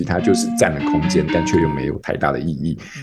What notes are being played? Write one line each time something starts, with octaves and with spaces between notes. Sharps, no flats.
A#3
D4
F#3
D#4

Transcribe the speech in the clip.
它就是占了空间，但却又没有太大的意义。